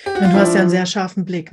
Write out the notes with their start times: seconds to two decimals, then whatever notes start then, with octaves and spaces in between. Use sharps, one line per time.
0.06 G4
0.15 F#4
0.25 F4
0.34 F3 D4 E4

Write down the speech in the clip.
Dann du hast ja einen sehr scharfen Blick.